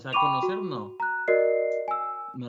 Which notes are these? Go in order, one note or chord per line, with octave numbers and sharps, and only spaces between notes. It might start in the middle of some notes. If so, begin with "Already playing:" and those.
G5 B5 C#6 D6 D#7 F7
F#4
A#5 F#6
F#4 A#4 D5 D#5 C7
G#5 E6